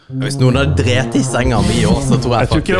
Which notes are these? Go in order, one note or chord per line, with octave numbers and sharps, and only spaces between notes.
C3
C#3
C3
E2
F2
G#2
A#2
C3
A#2
A#2
F3
E3
C#3
C3
A#2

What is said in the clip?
Hvis noen hadde drept i senga mi òg, så tror jeg, Jeg tror ikke det